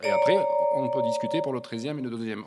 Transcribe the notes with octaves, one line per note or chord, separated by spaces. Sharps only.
C#5 D5 A#5